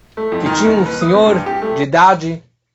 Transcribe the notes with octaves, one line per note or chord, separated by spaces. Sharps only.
A3
F2
D#3
D#2
B4
D#6
C3
G2
G4
A3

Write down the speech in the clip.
que tinha um senhor de idade